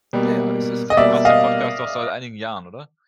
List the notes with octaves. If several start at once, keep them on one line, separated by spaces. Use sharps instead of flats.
B2 G3 A#3
D#5
B2 G3 A#3 D5 E5
D#5 F5